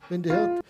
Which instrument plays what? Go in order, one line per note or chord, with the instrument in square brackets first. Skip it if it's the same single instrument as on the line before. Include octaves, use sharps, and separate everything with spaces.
[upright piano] F4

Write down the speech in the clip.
Wenn der Herr